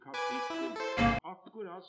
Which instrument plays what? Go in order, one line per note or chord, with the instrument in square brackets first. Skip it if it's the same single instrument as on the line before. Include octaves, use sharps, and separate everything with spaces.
[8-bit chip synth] B4 G#5 D6
E4
A4 C5
[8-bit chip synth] A1 G#2 C#3 [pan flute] A#3